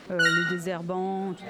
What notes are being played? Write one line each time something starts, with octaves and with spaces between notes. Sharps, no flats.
F6 F#6 A#6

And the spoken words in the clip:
les désherbants,